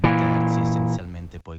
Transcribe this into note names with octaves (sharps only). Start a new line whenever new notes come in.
A#2 E3